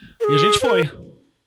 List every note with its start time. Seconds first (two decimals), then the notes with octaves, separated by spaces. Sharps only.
0.21 A#4
0.24 G#4
0.61 C5
0.65 A#4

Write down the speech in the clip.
E a a foi.